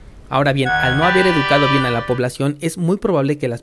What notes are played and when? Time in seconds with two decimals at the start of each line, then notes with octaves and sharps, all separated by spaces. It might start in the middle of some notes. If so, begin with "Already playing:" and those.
0.65 D#2 F#5 G#6
1.01 G4 B4 D5 B5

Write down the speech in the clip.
Ahora bien, al no haber educado bien a la población, es muy probable que las